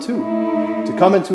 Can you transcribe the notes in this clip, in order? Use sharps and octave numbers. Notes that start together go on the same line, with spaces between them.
A3 D#4 E4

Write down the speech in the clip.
too to come into